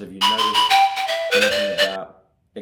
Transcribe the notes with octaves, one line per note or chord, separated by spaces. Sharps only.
B5
C6
B5
G5
G5
E5
B4
C5
D5
D5